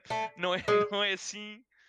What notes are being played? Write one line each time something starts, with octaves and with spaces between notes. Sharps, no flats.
A3
G#3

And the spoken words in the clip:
não é? Não é assim.